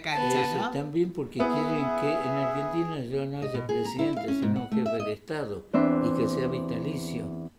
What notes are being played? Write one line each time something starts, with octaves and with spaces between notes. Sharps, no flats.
B3 A5
B3 E4 G#4 E5
D#5
B2
G#4
A#5
E4
F5
C#4
G#2
F#5
A3
E5
D#5
E2 C4 D4 E5 C6